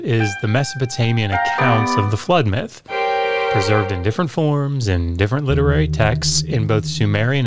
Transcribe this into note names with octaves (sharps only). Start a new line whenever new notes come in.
G5
F5 G5 A#5
B3 G4 D5 F#5
G4 A#4 C5 C#5 G5
D#2 D3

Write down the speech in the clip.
is the Mesopotamian accounts of the flood myth, preserved in different forms in different literary texts in both Sumerian